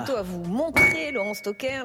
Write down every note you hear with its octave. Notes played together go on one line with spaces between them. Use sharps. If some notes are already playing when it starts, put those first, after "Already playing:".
C#7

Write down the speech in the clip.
photos à vous montrer, Laurent Stoker.